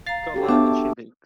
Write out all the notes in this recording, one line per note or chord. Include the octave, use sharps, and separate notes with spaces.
F5 A#5 A6 C7
F#4 G4 A4
B3 D4 E5 A5